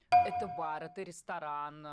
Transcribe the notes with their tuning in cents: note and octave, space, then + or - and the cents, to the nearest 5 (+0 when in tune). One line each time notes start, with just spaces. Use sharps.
F5 +45